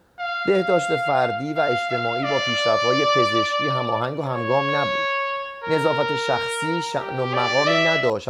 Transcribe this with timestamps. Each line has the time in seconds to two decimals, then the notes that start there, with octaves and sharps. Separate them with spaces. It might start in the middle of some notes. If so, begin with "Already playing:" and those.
0.19 F5
1.56 F5
1.90 F5
2.23 D5
4.27 C#5
5.63 A#4
7.00 G4
7.34 D5
7.67 E5